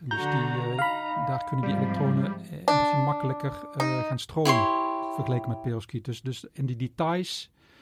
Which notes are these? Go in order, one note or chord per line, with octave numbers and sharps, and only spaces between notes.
D3 F#4 A#5 G6
D#4 F5 B5
G#2 C3 F3 G3
D4
D#4
E4 G4 C#5 C6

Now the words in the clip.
Dus die, daar kunnen die elektronen in principe makkelijker gaan stromen vergeleken met perovskiet. Dus, dus in die details